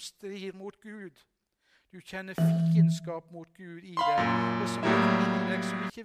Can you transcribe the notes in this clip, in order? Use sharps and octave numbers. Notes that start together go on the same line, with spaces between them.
E3
F5 B5 C6
F#2 A#2
A2 F#3 G3 A#3 E4 E5